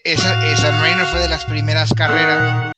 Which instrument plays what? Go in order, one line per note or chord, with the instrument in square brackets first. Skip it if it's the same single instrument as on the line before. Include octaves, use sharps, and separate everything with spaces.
[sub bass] A2 [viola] F#4 F5
[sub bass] C2
A2
[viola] D#3 F#5
[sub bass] A#2